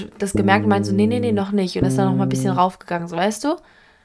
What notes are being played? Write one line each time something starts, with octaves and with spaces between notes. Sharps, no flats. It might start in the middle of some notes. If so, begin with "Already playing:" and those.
G#2
C3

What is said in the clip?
das gemerkt und meinte so, nee, nee, nee, noch nicht und ist dann noch mal ein bisschen raufgegangen, so weißt du?